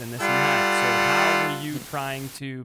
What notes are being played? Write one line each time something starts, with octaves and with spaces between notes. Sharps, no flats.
G3 F4 A4 F#5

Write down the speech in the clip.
and this and that. So, how were you trying to